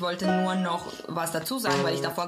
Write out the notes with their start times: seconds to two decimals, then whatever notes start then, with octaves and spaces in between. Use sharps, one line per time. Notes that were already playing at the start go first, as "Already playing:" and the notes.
0.24 D#4 F#4
1.67 C#3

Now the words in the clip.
wollte nur noch was dazu sagen, weil ich davor